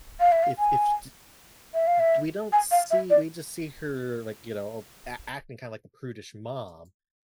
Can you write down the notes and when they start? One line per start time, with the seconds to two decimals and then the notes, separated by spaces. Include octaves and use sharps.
0.20 F5
0.32 E5
0.44 F5
0.59 G#5
1.74 E5
1.87 F5
2.00 E5
2.53 G#5
2.71 F5
2.91 E5
3.10 D5